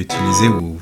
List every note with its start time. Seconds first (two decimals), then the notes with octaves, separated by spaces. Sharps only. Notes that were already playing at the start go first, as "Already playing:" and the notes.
0.09 C#3 E3 B3 E4